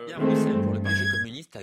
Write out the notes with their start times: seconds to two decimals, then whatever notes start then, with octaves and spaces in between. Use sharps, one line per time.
0.18 D#3 E3 G#3 A3 C4
0.54 G2
0.87 G#6